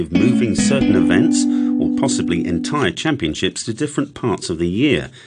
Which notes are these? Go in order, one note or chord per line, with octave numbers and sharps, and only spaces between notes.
A3 C#4
G#3 B3
B3 D4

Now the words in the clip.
of moving certain events or possibly entire championships to different parts of the year